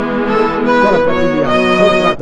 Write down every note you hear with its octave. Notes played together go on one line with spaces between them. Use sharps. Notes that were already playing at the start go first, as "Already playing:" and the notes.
Already playing: E3 G#3 B3
A4
B4
F#3 B3 C#5
D#5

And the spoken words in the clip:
כל הפרטים ביחד. כל פרט,